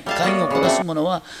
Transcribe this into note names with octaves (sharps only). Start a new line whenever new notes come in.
G3 A4 D5 E5 F5 A5
A#3 B3 F#4 C#5 D5 E5
C#3 B4 D5 F#5
A3 C4 F#4